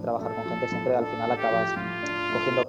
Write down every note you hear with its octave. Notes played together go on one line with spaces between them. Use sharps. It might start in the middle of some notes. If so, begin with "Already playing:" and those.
Already playing: A2 F3 D4
A3 A4
F3
A2
D4 A4
A3
G4
F3
A2 F4
D4
A3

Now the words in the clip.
trabajar con gente, siempre al final acabas cogiendo